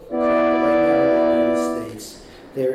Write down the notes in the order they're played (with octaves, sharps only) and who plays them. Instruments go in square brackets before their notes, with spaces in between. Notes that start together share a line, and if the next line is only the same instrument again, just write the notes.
[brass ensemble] B3 E4 D5